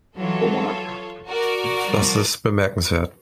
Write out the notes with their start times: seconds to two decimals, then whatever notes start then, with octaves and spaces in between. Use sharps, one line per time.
0.18 E3 F#3 F4 A4 C#5
1.28 F#4 A#4 D5
1.84 F3 G3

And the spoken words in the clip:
pro Monat. Das ist bemerkenswert.